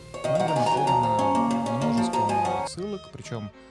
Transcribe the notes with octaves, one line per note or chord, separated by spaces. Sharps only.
C#5
D#3 D#5
F5
D#3 F#5
A#5
B3 G#5
A#5
F#3
G#5
F3 A#5
F3
C#4
A#3
C#3
C#4
A#3
F3
F3 A#5
F3 G#5
C#4 F#5